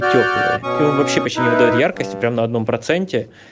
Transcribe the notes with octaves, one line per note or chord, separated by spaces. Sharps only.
F#4 D5 F6 G6
B2 C#4 C#6 D#6
D#4 E4 B4
G2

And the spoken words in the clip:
и теплые, и он вообще почти не выдает яркости, прям на одном проценте,